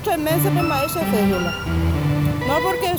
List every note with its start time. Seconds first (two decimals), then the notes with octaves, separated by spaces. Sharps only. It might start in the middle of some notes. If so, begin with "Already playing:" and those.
0.30 D3
0.59 E6
1.01 G3
1.33 F6
1.66 E2
1.94 D3
2.41 B4